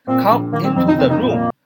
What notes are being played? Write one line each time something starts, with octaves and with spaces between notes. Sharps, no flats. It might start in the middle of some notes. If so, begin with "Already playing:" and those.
A#2 C4
A#1
D#3 A#3
C4
F2 C4
D#4
A#3 C4
D#4
A#2
A#3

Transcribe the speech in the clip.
come into the room.